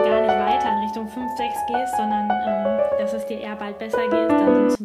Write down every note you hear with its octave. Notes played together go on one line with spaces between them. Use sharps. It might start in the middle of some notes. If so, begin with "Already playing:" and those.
Already playing: F#4 A4 D5
E5
F#5
G#5
A5
A5
G#5
G#5
F#5
G#5
G#5
F#5
E5
C#5
D5
C#5
B4
E4
D4
B3